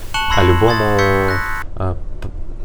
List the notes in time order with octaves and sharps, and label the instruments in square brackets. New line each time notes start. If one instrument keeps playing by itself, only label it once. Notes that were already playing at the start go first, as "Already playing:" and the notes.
[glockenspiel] A5 C#6 F#6 C#7 E7 F#7
B5 C6 E6 G#6 A#6 C7
C6 D#6 G#6 A6
C#6 E6 G6 G#6 B6 C#7
F#6 A#6